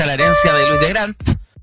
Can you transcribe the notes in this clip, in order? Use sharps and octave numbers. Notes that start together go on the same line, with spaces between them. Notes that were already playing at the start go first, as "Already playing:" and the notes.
D5